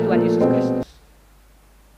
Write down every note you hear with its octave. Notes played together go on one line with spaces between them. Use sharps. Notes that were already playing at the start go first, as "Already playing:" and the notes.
Already playing: A#2 F3 A3
A#2 F3 A3
B2 G#3 C4